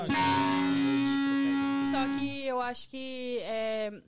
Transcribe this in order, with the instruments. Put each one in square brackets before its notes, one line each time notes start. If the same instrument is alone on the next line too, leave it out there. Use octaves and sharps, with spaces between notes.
[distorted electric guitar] C#4 A#5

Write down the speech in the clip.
não, de se reunir, trocar ideia. entendi. Só que eu acho que é